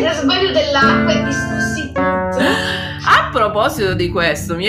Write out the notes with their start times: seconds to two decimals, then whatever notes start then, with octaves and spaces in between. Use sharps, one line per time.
0.82 C#2 A2 A3 C4 D4
1.22 F4 G6
1.96 F#3 C#5
3.66 D#3
3.77 F#1
3.91 G#1
4.08 D2
4.21 D#3
4.38 G2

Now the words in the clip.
per sbaglio dell'acqua e distrussi tutto. A proposito di questo, mi